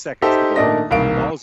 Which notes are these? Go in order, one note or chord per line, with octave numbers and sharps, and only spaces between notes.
D#4 G4 A4 C5 E5
A#2 D#3 A3 D4 D#5 A#6
E1 C2 D#3 A#3 F5 D7